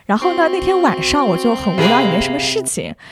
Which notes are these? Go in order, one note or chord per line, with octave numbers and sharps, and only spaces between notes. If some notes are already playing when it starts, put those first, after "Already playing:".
C4 F#4
C3 A#3 G#4 A#4 B4 F5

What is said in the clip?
然后呢，那天晚上我就很无聊，也没什么事情。